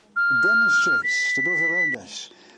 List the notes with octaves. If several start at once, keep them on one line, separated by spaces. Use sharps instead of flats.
F6
B6